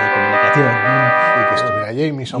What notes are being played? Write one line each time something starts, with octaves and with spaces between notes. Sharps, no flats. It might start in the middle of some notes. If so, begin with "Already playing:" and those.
Already playing: G3 B3 D4 G4
C5
D#5
D#5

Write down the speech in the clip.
de comunicación, en un... Y que estuviera eh, Jameson